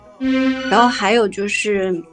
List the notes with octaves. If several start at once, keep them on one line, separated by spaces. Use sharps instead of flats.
C4
F#6